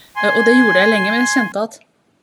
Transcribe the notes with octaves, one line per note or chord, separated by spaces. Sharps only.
G#5 C6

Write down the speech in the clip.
Eh, Og det gjorde jeg lenge, men jeg kjente at